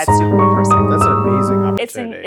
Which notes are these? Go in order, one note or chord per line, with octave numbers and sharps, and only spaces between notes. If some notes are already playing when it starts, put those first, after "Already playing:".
G#2 A#5
G3
C#6
G3
D#6
G#2
G#2 E6
G3
G3